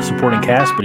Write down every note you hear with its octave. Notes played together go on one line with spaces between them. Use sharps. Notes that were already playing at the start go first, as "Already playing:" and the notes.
Already playing: C#3 F#3 B3
G#3 G#4
F#4